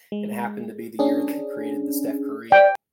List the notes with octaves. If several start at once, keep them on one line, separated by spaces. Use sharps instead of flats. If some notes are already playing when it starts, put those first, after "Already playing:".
G#3
C#4 D4 G#4
D5 G5